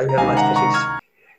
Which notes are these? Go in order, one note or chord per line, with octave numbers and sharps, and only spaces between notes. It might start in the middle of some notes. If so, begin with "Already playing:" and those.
A#5
C#2 C3 D#3 F5 G#5
F#5 A#5
A#5 C#6
F6 G#6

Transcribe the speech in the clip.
yhdenlaista siis,